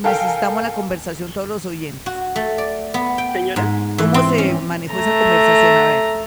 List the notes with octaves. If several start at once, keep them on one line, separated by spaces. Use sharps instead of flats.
A4 A#4 F5 G5 G#5
F#4
A3
D5
B3
G5
G#2
E3
C4
C#4
A3 A#5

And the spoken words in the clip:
necesitamos la conversación todos los oyentes. Señora. ¿Cómo se manejó esa conversación? A ver